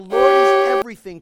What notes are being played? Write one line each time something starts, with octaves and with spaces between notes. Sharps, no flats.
G4 C#5